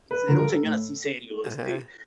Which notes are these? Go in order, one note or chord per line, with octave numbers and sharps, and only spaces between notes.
B4
D3 F3 A#4
A#4
A4
A2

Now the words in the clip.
era un señor así serio, este, Ajá.